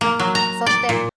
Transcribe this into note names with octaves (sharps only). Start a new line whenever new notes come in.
A#3
F#3
A#5
D5
A#2